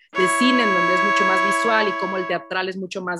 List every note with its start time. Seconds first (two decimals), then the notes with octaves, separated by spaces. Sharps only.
0.14 E4 C#5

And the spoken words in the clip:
de cine en donde es mucho más visual y cómo el teatral es mucho más